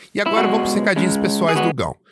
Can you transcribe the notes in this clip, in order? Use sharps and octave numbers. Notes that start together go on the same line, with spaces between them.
E4
C#2 B2 G#3 F#4
C#2 C#3 G#3
G#4
G#3 B3 F#4